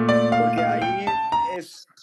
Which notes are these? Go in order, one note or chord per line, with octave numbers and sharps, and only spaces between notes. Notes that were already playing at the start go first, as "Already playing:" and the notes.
Already playing: A#2 A3
D5
F5
F5
G5
A5
A#5